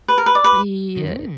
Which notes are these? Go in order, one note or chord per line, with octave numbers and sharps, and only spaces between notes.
B4
A#4
B4
D5
B4